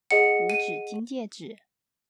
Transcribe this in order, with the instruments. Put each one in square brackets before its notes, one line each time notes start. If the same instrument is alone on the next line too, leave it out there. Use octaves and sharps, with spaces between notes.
[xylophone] G#4 D#5 F#5 C#7
D#7